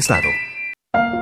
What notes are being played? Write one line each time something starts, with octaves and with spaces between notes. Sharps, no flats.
E7
B6
D7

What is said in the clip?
Estado.